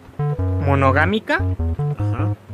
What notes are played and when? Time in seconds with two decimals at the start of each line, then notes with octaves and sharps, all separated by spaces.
0.19 D3
0.39 F#2
1.39 F#2
1.59 E2
1.79 D3
2.00 G#2
2.19 G#2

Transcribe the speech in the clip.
monogámica, Ajá.